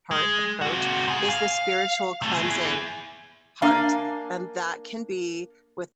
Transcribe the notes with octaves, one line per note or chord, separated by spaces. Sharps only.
G#3
C3 F#4
G#2 G#4
F5
C3 A3
E4 G#4
A#3 D4 F5 G#5